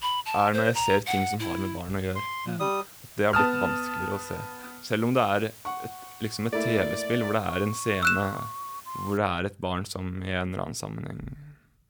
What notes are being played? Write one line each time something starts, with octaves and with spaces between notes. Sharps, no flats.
B5
A5
C5
A#5
F#5
E4
C6
G3 D#6
B3 A5 D#6 F6
F#5 C#6
A3 A#3 E4 D5
C#6
E6 F#6 E7
C6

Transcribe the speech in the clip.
er når jeg ser ting som har med barn å gjøre. At det har blitt vanskeligere å se. Selv om det er et, liksom et TV-spill hvor det er en scene hvor det er et barn som i en eller annen sammenheng